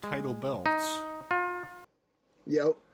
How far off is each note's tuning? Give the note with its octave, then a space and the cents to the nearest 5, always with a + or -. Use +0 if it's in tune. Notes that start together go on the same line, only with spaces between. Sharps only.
G#3 -15
D#4 +5
F4 +30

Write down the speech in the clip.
title belts. Yep.